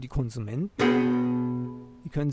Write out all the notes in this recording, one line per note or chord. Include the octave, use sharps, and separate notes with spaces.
B2 B3 G#4 F#5 G5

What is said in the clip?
die Konsumenten. Die können